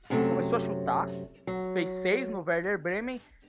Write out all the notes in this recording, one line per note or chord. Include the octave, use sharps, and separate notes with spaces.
F#2 C3 F#3 A3
F#3